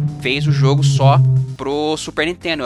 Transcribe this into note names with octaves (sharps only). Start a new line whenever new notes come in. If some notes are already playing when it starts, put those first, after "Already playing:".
Already playing: D3
C#3
C3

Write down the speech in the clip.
fez o jogo só pro Super Nintendo.